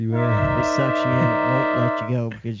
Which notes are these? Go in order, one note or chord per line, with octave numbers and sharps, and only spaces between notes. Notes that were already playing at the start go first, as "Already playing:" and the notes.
D#4 A#4 C5 D5 E5